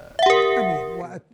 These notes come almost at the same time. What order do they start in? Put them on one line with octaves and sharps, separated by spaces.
E5 F#5 G4 A#4